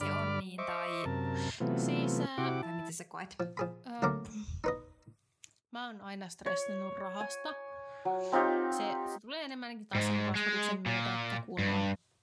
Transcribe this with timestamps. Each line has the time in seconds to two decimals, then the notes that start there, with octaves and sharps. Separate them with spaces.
0.01 G2 D3 D5 B5 D6 F6
0.58 C5 D#5 E5 C#6 D6
1.05 F#2 C3 A#4 A5
1.60 C3 E3 F#3 A3 B3 F4
2.38 C3 E4 F#4 G4 F#5 D6
2.62 E4 A5
3.40 F3
3.57 F3 G#4 B5
4.02 D2 F#3 A3 A#3 A#4 D6
4.64 D#4 B4 D#5
6.46 C#5
7.21 G#5
8.05 F#3
8.32 C4 D#4 F4 G4
9.95 G#2
10.35 G#3
10.86 A#2
11.59 G2